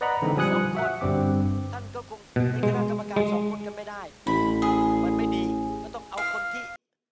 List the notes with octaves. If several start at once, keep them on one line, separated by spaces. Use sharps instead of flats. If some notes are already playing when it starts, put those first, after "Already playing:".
B4 D5 D#5 F#5 A#5 B5
D3 E3 G#3 C4 D#4
F3 G3 G#5 D#6 F#6 C#7
F#4 E5 F#5
G1 G2 G3 C4 D6
B2
G#3
G#3
A1 B5
G#4
F5